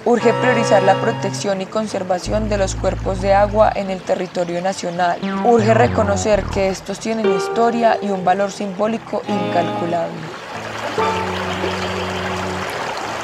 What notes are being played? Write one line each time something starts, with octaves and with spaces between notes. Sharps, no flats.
C3 E3 C#5 G#5 A#5
A1 B2
G3
A#2
F#2
D#1
G4 A#4
A#2 G#3 C4 D#4 G#4 G#5
F#2 A4 D6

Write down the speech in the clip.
Urge priorizar la protección y conservación de los cuerpos de agua en el territorio nacional. Urge reconocer que estos tienen historia y un valor simbólico incalculable.